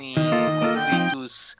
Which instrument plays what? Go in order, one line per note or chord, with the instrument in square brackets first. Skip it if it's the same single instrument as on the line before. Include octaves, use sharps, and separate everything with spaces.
[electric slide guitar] D#3 [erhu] D#5
[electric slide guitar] A#3 F4 A4
D#3
A#3 F4 A4
[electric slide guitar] D3 [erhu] G5
[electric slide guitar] F3 C4 D#4